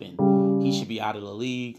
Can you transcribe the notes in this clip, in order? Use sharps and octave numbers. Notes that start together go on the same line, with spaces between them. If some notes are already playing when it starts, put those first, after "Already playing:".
C#3 G3